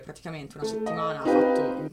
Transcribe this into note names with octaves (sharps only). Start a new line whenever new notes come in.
A3
D#5
C4 D#4 F4 G4 B4 C5